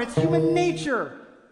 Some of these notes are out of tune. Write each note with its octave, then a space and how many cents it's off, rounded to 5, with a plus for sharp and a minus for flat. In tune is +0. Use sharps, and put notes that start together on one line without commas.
D#3 +25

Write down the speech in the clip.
It's human nature.